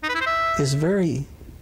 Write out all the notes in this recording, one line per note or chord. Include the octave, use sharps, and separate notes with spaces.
D#4
B4
E4
C5
E5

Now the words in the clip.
is very